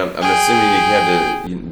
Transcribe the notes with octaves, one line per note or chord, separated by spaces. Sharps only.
G#4 G5